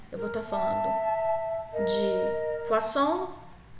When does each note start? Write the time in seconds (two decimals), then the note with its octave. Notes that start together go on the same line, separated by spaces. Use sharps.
0.15 A#4
0.51 E5 A5
1.73 A#4 D#5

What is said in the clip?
Eu vou estar tá falando de Poisson,